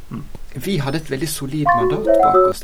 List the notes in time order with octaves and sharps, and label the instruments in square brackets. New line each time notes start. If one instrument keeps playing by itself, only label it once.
[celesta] F5 C6 C#6 A6
F#4
A4
E4 C5 C#5 E5
F#5 E6
F#4 C#5 D#6 E6